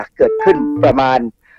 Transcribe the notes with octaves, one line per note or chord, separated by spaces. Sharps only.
A4
A5
D4
A#2